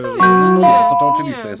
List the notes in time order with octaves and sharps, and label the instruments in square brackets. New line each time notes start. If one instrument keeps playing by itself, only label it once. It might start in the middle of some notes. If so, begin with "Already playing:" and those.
[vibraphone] F#3 F#4 [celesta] C#6 G6
[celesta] F5 [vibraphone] B5